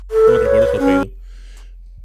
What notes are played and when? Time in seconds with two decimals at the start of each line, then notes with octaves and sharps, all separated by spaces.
0.11 A4
0.28 B4
0.45 C#5
0.62 B4
0.79 C#4